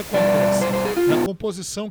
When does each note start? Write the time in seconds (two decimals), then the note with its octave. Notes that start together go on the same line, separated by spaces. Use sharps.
0.14 B2 G3 D4 D5
0.61 C5
0.73 C5
0.85 G#4
0.97 F4
1.09 B2 B3 D#4